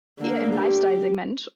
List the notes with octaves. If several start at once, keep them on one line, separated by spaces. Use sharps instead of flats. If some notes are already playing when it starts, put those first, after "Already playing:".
D3 A#3
G4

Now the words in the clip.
eher im Lifestyle-Segment.